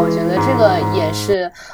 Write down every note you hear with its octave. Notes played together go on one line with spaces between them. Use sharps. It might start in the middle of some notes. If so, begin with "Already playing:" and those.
Already playing: E3 G#3
G#2
G#2